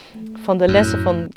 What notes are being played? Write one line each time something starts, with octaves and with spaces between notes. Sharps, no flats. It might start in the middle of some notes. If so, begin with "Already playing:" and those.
A3
F#2 A2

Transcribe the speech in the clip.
van de lessen van